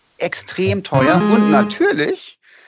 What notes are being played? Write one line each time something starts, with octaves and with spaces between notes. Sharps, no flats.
C#3
C4
D#4
F3
G#3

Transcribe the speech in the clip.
Extrem teuer. Und natürlich,